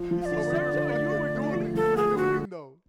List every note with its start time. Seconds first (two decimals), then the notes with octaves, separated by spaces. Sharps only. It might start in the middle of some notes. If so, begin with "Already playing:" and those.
Already playing: F3
0.11 F3
0.22 F5
0.25 D5
0.31 D3
0.53 F3
0.73 D3
0.94 A3
1.14 D3
1.35 A3
1.55 F3
1.75 F3 A4
1.95 A3 G#4
2.16 D3 F#4